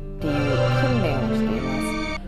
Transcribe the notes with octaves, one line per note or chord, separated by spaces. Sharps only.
B2 C5 D5 G5 E6 F6
A3
D#4 D6 C#7